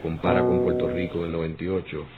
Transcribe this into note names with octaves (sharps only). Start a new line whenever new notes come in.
F#2 B2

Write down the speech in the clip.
compara con Puerto Rico en el 98.